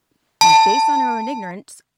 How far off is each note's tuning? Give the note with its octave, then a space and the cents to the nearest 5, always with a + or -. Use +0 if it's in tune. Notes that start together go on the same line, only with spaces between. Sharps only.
A5 +15